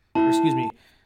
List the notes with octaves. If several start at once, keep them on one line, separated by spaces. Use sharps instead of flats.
E4 A5